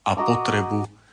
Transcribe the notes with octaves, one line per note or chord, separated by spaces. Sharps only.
F#4 D#5 A#5 D6